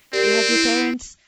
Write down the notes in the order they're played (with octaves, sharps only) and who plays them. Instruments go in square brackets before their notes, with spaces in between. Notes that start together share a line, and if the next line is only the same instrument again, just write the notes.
[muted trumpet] C4 [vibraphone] G4 A#4 D5
[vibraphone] E4